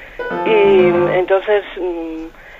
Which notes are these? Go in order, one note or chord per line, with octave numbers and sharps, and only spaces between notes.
B4
F3 A4
F3
G#2
G#1 C5
G#1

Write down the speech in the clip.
Y entonces mm,